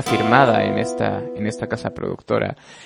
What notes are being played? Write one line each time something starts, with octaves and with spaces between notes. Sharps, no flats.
B3 E4 F4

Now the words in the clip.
firmada en esta en esta casa productora.